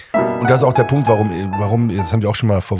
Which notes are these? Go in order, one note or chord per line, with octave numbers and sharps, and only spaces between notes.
B2 G3 A#3 E5
F#5
G#5
G#5
A5
A5